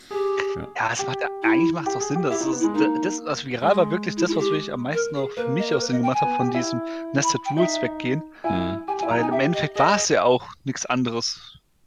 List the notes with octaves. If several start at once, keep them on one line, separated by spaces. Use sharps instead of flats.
G4 G#4
G4
E4
G4
G#4
G4
E4 G4
D#4
E4
B3
E4
G#3
A#3 D#4
G#3
E4
E4
G#4
G4
A#4
G#4
A#3 B4
D#5
A#4
B4
D#5
G5
G#5
B3
G4
E4
B5
G5
D#4 E5
E4 G#5
G4 G#5
G#5
E4
A#5
D#4 G#5
G4 E5
D#5
G#4 D#5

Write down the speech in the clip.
Ja, es macht ja, eigentlich macht es doch Sinn. Das ist das, also Viral war wirklich das, was wirklich am meisten auch für mich aus Sinn gemacht hat, von diesem Nested Rules weggehen. Hm. Weil im Endeffekt war es ja auch nichts anderes